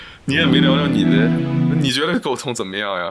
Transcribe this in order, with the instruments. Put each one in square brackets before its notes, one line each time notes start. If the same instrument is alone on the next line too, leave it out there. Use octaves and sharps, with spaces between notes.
[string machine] F#2 E3 G3 B3 D4
C#3 E3 B3 E4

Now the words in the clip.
你也没聊聊你的，你觉得沟通怎么样呀？